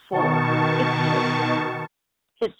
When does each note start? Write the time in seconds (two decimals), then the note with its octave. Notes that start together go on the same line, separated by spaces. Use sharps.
0.12 B2 D#3 A5 C#6